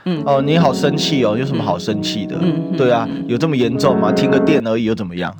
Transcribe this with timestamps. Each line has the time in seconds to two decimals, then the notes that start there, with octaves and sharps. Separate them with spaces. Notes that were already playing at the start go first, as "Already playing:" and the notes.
0.16 A3 C#4
0.38 G#3 C4
0.60 F#3 A3
0.81 E3 G#3
1.03 E3 G#3
1.90 D#3 F#3
2.33 C#3 E3
2.77 C#3
3.64 C#3
3.75 G#3
3.85 F#3 A3
4.07 G#3 C4
4.29 A3 C#4
4.41 A3